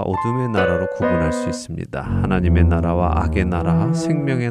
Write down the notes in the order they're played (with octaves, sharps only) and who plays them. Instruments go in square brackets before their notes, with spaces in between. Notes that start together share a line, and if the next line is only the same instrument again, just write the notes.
[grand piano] A5 C6
[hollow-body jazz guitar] B4 C#5 D5
[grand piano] B3 C5 D#5
[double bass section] F#1
E2
D#2
E3